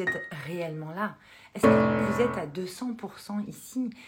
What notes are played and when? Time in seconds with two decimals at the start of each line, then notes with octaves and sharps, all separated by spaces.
0.07 A#6
1.63 F1 A2 A3 D4 C#5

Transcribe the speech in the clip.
êtes réellement là? Est-ce que vous êtes à 200% ici?